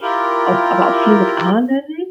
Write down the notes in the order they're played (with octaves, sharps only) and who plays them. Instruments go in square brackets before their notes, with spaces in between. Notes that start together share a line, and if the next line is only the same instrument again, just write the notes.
[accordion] E4 F4 G4 A#4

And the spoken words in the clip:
auch aber auch viel mit Ahnen,